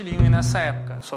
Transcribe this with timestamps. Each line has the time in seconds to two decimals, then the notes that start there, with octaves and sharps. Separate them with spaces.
0.12 C#3
0.19 B2
0.27 A#2
0.34 B2